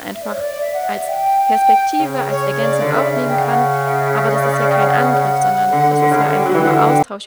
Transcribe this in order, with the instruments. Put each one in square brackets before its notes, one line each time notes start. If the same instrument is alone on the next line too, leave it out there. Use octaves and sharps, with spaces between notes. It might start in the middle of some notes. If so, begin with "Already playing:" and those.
[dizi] E5
D5
C#5
D5
E5
F#5
E5
G5
G5
[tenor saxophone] C#3
[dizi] C#5
D5
[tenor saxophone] D3
[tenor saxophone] C#3 [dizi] E5
[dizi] G5
F#5
E5
E5
D5
G5
F#5
[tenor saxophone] D3
D3
C#3
D3
G3
F#3
[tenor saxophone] E3 [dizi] G5
[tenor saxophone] D3 [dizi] F#5
[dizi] G5